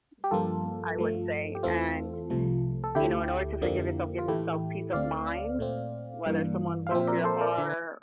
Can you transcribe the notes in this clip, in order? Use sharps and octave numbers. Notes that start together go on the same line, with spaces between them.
G4
G2 F3 A#3 F4 A4
G2 F3 A3
G4
E2 E3 A3 C4 F4 A4
C2 C3 F3 A3
A4
D2 D3 A3 E4 G4
F2 D3 F3 A#3
F4
A2 E3 A3 E4 G4
D2 D3 A3 C4 D5 F5
A#2 A3 C4
G2 E3 A#3
F5
A#2 F3 C4 C5 E5
A#4 D5
A4 C5
A#4 D5
D3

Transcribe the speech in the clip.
Mm-hmm. I would say. And, you know, in order to forgive yourself, give yourself peace of mind, whether someone broke your heart